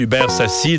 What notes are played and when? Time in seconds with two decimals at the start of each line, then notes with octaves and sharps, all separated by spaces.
0.21 B4
0.28 F2 F#4 A#4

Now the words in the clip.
Hubert Sassi,